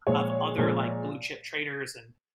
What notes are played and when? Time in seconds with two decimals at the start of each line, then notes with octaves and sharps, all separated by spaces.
0.07 A#2 F3 G#3 C#5
0.58 A#2 F3 G#3